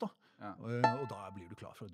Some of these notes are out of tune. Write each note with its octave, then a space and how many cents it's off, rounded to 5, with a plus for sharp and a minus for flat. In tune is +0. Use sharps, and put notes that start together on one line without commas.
E5 +45 A5 +0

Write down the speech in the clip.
da. Ja. Og, og, da blir du klar for å